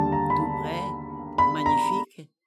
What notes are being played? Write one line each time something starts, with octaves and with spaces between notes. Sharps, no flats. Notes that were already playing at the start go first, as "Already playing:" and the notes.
Already playing: D#2 D3 G3 A5
A#5
B5
B5
A#5